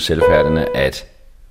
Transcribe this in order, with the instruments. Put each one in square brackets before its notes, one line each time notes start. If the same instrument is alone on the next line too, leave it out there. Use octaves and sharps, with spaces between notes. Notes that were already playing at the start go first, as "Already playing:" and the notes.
[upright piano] B4